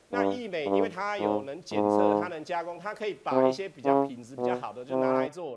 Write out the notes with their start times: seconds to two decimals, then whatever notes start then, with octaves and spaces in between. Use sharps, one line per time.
0.13 G2
0.66 G2
1.19 G#2
1.72 G#2
3.31 C3
3.85 C#3
4.37 B2
4.90 C3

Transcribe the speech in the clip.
那易美因为它有能检测，它能加工，它可以把一些比较品质比较好的就拿来做。